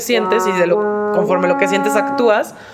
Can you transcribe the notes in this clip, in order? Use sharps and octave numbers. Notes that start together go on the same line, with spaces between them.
F#3
G#3
C#4